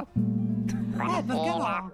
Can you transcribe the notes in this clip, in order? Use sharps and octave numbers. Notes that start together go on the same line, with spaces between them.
A#2 G3 A3